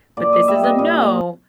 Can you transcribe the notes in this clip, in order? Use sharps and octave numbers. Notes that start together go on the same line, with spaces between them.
A#2 D5
D#5
G3 E5
D#5
A#2 D#5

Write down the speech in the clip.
but this is a no.